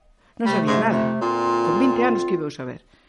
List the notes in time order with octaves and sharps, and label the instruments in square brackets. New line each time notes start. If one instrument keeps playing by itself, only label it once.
[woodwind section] C3 A3 [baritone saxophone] G3
[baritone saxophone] G#2
F2
[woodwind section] D2 C4 F4 [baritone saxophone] A#2